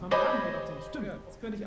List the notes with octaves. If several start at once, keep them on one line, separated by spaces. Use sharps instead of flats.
G4 C5 C#5 D#5 G#5 B5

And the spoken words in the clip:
Marmeladenparadoxon. Stimmt, ja. das könnte ich